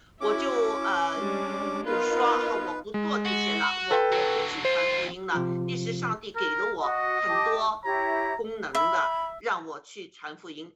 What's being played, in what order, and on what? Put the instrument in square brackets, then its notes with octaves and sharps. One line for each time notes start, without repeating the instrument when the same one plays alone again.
[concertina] C#4 D6 [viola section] E4 F#4
[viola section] G3 G#3 D4
[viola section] B3 D#4 F4 [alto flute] A#4 [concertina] B4
[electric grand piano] G#3
[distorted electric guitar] F#4
[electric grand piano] A4 B4 G5
[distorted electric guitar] D3 F#3
[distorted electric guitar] D#2 F4 [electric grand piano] C5
[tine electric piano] C3 F3 F4
[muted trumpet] A#4
[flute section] F#4 [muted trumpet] D#5
[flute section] G4 A5 D6
[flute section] E4 G4 C#5 [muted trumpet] A#5
[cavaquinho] E5 [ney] B5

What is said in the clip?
我就呃有说哈，我不做这些了，我我不去传福音了。那时上帝给了我很多功能的，让我去传福音。